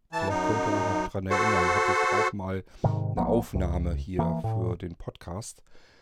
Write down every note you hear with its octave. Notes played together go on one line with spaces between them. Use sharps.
E3 A5
F#2 D#4
F#4 A4 C5
G#2 C3 D#3
A1 F3 A#3 B3
C#2
E3 A#3
A2